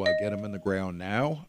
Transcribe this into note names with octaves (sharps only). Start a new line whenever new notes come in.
D#5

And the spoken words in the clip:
uh, get them in the ground now.